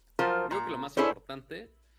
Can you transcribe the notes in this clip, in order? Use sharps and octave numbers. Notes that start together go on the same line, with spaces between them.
F3 F#3 F4 A#4 C5
A#2 A#5
D4 E4 G#4 A4 C5 C#5